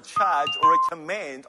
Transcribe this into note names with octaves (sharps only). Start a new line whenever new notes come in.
D#6
F7
C6